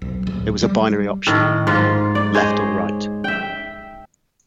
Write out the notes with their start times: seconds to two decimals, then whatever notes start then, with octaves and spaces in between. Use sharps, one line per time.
0.02 B1
0.27 D1
0.62 G3
1.27 A2 D#3
1.67 G#2 F4
2.15 D5
2.34 G#4 C5 C#5 D#5
3.24 E5 G5